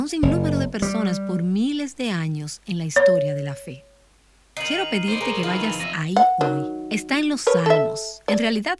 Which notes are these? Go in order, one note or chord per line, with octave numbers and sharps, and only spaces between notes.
F#1
G3
C#5
D#3 D#4 C7 D#7 F#7
C5 D5
A#3 G#4 A#4 A#5
D#3 E3 F4
F2 E5 A#6 D#7
F#5
D#3 F#3
A#4 B4 C#5
A4 E5
D5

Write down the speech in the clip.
un sinnúmero de personas por miles de años en la historia de la fe. Quiero pedirte que vayas ahí hoy. Está en los salmos. En realidad